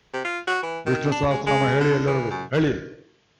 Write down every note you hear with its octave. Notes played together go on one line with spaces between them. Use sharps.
C3
F4
F#4
E3
D#3
D4
G#3
G#3
D3
E3
F#2